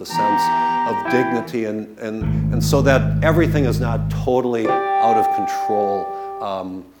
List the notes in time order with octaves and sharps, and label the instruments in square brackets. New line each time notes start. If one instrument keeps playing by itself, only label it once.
[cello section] E3 B3 [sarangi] G4 [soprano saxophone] A#5
[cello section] E3 [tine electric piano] E4 G5
[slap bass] G#1 E3 A3
[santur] G4 D5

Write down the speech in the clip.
a sense of dignity and, and, and so that everything is not totally out of control um,